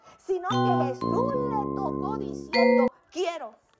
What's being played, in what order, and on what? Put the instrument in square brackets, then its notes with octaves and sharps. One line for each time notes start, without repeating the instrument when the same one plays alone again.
[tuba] B2 [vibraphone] F#4 G5 C6
[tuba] A#1 [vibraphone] C6
[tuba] C#2
[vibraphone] A#3 B4 C5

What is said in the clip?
sino que Jesús le tocó diciendo, quiero,